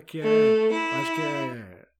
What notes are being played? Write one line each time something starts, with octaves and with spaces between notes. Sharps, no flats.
A3
E4